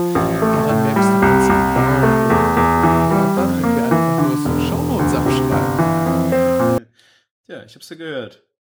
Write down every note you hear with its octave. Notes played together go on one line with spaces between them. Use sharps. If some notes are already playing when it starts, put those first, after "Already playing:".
Already playing: F3
A1
A3
A2
G3
C2
C2
C3
A3
E2
E2
E3
G3
F2
A#3
E3
D3
E1
E1
D2
C3
G1
E3
F2
C4
A#2